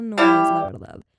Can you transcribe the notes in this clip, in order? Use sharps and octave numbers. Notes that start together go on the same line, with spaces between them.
G3 E4 G4